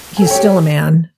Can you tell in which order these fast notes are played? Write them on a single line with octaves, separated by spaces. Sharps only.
G#5 A4 G5 C#5 G4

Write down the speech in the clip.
He's still a man.